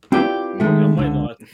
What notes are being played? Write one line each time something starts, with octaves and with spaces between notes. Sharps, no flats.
C4 E4 F4 G4 B4 D5
D#3 G#3 A3
C#2 D3